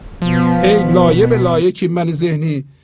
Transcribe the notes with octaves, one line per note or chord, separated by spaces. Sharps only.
B2 F3 B3 B6